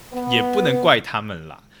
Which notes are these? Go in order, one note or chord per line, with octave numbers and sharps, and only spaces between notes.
B3